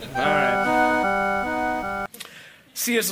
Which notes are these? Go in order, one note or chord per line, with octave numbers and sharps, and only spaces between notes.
G5
G3 F#5
B3 D#4
G3
B3 D#4
G3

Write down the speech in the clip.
All right. C.S.